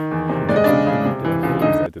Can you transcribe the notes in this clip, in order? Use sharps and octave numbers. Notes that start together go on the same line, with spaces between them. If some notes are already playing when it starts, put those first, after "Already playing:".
Already playing: D#3
E2
C3
G#3 D5
D#5
C#3 D4 D5
C#3
C3
E3
C#2
D3 D#4 D#5